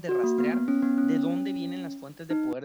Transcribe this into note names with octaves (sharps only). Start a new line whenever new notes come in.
F#4
A#3
B3
B3
C#4
B3
C#4
D#4